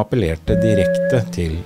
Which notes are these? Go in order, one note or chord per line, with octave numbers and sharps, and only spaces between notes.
F3 C#5